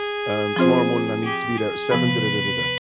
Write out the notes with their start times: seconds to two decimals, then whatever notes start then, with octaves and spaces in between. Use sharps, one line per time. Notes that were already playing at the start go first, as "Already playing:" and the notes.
Already playing: G#4
0.56 F3 C4 F4 C5
1.24 G4
1.58 G#4
1.91 C3 F3 B3 B4